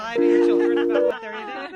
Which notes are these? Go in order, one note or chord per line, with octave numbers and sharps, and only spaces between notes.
D4 F4 A#4
B4 D5